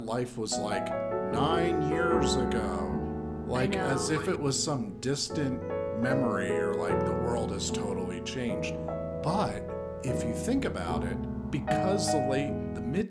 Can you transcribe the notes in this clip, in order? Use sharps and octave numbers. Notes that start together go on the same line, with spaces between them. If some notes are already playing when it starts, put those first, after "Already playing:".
Already playing: B2 A3
A2 F#3 B3 D#5 F#5
E5 G#5
C#5 E5
F#4 A4
E2 C#3 E3 A3 G#4
F#4 A4
F#4 A4
G#4 B4
C#2 C#3 F#3 A3 F#4 A4
D#2 D#3 A3
G#2 E3 B3 B4
A4
G#4 B4
B2 A3
F#2 E3 B3 A4 C#5
B4
A4 C#5
C#5
A2 G#3 B3 B4 D#5
G#4 B4
E2 B2 F#3 B3 A4 C#5
B2 F#3 A3
E2 D#3 A3 B4 D#5
C#5 E5
B4
C#5
E2 B2 F#3 B4 D#5
A4 C#5
E2 D#3 F#3 A3 B4 D#5
C#2 B2 A3
G#2 D#3 A3 D#5 F#5
D#5 F#5
E2 B2 G#3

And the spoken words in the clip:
life was like 9 years ago. Like as if it was some distant memory or like the world has totally changed. But if you think about it, because the late the mid